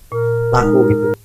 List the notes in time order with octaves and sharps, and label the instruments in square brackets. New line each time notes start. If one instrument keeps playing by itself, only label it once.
[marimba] A#2 [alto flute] A#4
[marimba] G#3 D#4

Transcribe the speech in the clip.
laku gitu.